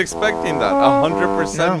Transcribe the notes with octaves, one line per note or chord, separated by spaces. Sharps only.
E2
C#4
G2